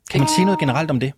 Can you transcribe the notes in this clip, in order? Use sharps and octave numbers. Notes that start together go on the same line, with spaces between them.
D#4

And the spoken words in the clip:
Kan man sige noget generelt om det?